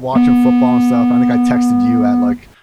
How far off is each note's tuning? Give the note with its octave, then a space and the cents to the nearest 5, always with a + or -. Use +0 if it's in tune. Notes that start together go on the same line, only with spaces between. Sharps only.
B3 -15